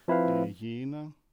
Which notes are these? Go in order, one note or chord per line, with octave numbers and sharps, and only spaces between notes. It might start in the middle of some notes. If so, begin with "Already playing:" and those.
F3 C4 E4 B4 F5